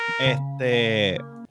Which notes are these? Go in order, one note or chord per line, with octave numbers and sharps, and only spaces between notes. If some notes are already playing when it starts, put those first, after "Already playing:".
Already playing: A#4
C#3
C#3
A#3